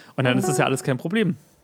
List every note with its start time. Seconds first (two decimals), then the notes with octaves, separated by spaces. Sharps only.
0.25 C4
0.34 G3
0.43 F#4